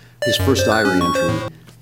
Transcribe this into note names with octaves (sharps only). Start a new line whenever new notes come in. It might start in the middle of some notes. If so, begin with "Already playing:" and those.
D5
F#2
C5
F#6
C#4
C#6
C5
A2